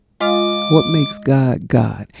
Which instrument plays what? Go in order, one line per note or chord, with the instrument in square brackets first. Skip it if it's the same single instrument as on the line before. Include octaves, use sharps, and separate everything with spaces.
[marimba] G#3 [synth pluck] F4 [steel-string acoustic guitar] D#5 [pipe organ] D6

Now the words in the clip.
What makes God God?